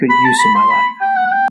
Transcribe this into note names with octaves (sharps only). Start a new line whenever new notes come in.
B5
A5
B5
C6
B5
G5
F#5
F#5
G5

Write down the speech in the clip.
good use of my life.